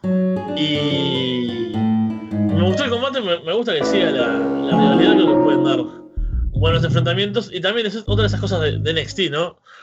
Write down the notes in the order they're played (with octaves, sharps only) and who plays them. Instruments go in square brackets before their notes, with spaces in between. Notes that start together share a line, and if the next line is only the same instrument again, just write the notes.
[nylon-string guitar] F#3
G#4
D4
D3
F3
B4
F4
A2
E4
G#2
G2
D#5
[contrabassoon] A1 [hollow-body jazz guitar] B4 D5 E5
[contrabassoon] C#2 [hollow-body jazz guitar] A#4
[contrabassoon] D2 [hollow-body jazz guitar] F3 A3 B3 [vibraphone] G#5
[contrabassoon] C2 [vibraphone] D#4 F4 [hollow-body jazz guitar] C5
[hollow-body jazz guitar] G#5
[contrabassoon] F#1 [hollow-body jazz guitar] C5 C#5 A#5
[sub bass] D#1
A#1
G2
B2
B2
[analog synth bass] G#1